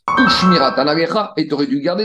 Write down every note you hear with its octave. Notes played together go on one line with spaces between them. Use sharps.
C#6
G6
E6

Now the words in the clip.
Ou Shmirata Narecha, et tu aurais dû garder.